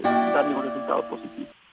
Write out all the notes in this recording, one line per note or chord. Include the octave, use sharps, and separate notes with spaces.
A#3 E4 F#4 D5 G5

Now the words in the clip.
darle un resultado positivo.